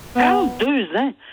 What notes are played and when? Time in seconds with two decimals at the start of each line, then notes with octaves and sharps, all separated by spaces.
0.15 B3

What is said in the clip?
32 ans